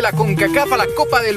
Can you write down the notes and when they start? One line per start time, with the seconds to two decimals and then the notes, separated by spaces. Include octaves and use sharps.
0.13 D#3
0.37 E4
0.66 G4
0.82 A#4